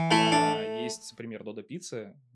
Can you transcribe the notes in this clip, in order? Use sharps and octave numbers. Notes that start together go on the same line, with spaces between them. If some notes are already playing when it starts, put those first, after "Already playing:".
Already playing: E3
A3 E4
D4